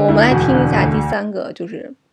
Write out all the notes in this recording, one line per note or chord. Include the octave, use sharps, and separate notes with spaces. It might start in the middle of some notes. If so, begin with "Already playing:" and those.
Already playing: D3
D2 E4
E1 F#4
D3
D2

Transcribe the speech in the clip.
我们来听一下第三个，就是。